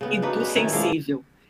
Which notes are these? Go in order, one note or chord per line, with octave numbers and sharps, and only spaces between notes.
C#3 B3
D4 D#4 F#4 B4
C#4
D#3 A3 C#4 E4
F3 G#3 D5 F5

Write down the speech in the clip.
E do sensível